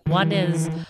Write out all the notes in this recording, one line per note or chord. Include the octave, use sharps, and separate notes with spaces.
D#3 E3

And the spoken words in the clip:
One is